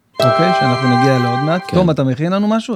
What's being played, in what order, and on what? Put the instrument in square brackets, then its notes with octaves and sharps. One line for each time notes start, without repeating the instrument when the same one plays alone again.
[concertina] G4 [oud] E5 [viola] G5 C6